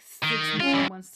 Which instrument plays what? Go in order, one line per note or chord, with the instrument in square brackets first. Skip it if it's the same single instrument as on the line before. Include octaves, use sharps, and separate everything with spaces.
[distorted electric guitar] D#3
[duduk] C#4 [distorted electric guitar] F4
[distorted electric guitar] F2 E3